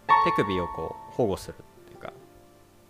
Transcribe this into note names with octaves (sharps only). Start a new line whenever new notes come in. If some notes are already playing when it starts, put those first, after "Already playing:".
A5 A#5 C#6